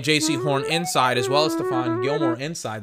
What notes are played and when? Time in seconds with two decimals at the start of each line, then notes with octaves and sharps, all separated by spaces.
0.19 D#4
0.29 E4
0.39 F#4
0.49 G4
0.59 A4
0.70 G5
0.82 F#5
0.93 F#5
1.05 E5
1.16 G4
1.27 F#4
1.45 E4
1.62 F#4
1.73 E4
1.84 E4
1.96 F#4
2.07 A4
2.19 E4